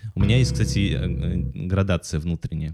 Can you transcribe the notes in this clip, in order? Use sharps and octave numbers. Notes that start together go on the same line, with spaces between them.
C2 A#2 E3